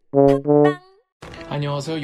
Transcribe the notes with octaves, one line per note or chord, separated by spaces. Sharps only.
C#3
D3